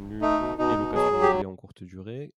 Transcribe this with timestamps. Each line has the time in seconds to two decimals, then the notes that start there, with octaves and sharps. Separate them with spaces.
0.21 A3 D#4
0.39 B2
0.58 B2 D#4
0.77 B2
0.95 F#3 G#4
1.12 F#3
1.22 G4